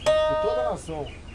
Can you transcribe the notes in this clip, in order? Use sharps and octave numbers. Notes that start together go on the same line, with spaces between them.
D#4